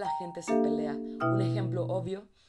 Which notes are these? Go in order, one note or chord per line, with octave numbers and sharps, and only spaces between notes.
G5 A#5
A#3 D4 G4 A4 E5 F5
B2 E4 E5 G5 D#6 F6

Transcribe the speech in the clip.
la gente se pelea. Un ejemplo obvio